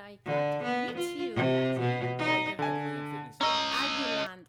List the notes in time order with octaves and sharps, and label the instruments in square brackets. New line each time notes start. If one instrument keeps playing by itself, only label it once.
[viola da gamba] D3
B3
F4
C3
B2
D#4
[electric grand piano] D3 G#5
[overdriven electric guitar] C#4 D#5 [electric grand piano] A#5 C#6 E6